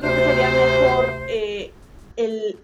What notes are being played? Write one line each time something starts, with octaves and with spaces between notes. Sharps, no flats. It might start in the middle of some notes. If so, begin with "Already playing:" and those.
D2 C3 C5